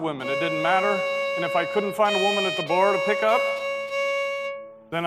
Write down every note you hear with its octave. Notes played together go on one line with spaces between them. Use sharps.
C#5
D#5
C#5
C#5
C#5
C#5